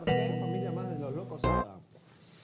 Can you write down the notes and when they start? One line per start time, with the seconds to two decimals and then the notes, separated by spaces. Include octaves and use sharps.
0.07 B2 E3 G3 A#4 B4 F#5
1.44 B1 C5